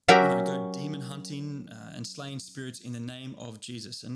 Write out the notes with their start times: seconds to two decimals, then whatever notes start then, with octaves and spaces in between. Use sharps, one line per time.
0.08 F#3 C#4 F#4 G4 A#4 E5